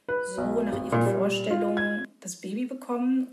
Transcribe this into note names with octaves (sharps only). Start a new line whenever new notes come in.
B4
B1
G#1
A#2
G3
F4
G#6